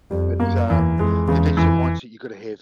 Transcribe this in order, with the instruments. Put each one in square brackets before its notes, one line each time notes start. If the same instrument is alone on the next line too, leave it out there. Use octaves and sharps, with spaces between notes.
[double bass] F2 [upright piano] G3
[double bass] F#2 [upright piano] A#3
[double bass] E2 [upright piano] E3
[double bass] F2 [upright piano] G#3
[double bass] E2 [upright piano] C#3
[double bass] F2 [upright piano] E3